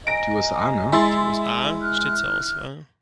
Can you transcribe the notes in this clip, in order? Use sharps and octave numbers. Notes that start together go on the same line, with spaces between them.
D#5 G#5 A#5 A#6 D7
G#3 E4 C6 A6
F6 F#6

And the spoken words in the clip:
Die USA, ne? Die USA steht zur Auswahl.